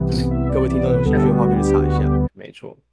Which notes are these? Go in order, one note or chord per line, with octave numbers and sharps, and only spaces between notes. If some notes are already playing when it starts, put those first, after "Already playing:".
Already playing: C2 C3 E3 B3
E5
D5
D5
B4
D2 D3 G3 B3 A4
F#4
G4
F#4
G4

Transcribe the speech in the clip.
嗯，各位听众有兴趣的话，可以去查一下。没错。